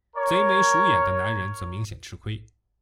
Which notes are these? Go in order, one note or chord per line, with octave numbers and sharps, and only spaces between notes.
A#4 C#5